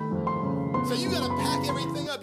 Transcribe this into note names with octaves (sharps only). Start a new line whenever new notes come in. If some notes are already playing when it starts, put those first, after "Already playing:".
Already playing: D#3 A3 B5
F2
C6
C#3
B3 C6
F#2
C6
B5
C#3 A#5
B5
E3 C6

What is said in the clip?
So you got to pack everything up.